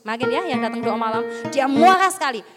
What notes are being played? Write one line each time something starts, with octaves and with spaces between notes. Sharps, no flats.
A#4
A#3
A#3
A#4
D#4
A#3